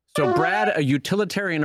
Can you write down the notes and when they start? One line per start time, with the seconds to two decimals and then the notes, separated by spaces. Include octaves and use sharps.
0.16 D5
0.23 F#4
0.31 F4
0.39 F#4
0.47 F#5